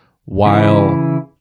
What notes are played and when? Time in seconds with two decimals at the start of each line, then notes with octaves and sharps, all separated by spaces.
0.46 C#3 E3 E4